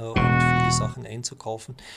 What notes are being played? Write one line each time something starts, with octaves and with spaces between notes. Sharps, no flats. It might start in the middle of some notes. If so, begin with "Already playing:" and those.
E1 B2 F#4